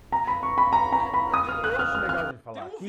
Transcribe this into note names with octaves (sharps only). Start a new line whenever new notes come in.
A#5
B5
C#6
B5
A#5
A#5
B5
D#6
F6
F#6
F6
F6
F6